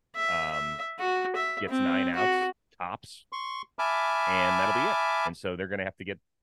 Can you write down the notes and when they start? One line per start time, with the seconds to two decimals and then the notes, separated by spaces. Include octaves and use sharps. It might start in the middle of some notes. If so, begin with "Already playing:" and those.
0.15 E5
0.51 E5
0.99 F#4
1.36 E5
1.69 C4
2.16 F#4
3.32 C6 C#6
3.79 E5 G#5 A5 B5 D6 F6